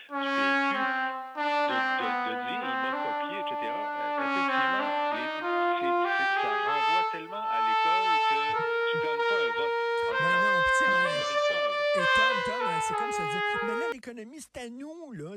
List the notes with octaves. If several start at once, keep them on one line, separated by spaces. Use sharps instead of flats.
C#4
C4
D4
C4
B3
B3
C4
D4
D4
C#4
C4
D4
D#4
F4
F4
G4
G#4
A4
A4
A#4
A#4
A#4
C5
D5
D5
D5
C5
B4
A4
G#4
A#4